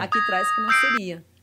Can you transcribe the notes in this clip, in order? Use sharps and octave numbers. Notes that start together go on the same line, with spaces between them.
D#6 G#6 A#6
D#6 E6 G6 C7 D7